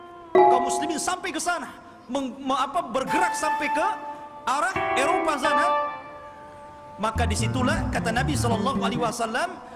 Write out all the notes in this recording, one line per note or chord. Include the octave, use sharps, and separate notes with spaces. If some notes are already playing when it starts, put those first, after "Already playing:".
F#4 F5 G#5
A5
E4 F#4 G4
D5 A5
E2
A#2
G#2
B1
F3
D2
A2
G3
G3
D#3